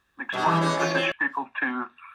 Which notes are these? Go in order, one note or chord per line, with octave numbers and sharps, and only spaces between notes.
G2 B2
E3
G#3 C#4
F4
C4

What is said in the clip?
exposed the British people to